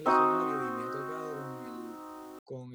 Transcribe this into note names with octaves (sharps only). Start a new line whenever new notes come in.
C4 D#4 F#4 D#6